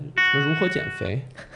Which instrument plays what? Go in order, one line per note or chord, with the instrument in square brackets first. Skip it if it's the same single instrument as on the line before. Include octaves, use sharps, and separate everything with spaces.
[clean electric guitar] F#4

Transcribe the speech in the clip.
什么如何减肥？